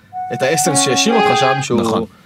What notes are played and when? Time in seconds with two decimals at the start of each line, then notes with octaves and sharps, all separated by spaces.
0.13 F#5
0.66 C#4
1.10 G#4 G5